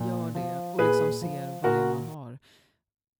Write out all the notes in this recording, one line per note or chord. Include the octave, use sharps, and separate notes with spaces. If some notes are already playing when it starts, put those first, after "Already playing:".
Already playing: A#2
F3
A#2 G#4 B4
F3
A#2 F#4 A#4